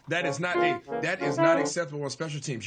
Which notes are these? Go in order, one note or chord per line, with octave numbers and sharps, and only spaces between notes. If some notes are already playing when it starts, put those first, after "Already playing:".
C#3 F3 C#4
C#3 E3 A#3 F4
C#3 E3 A#3
D2 D3 F3 C#4 F4
E4
D3 F3 C#4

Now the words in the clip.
That is not a that is not acceptable on special teams.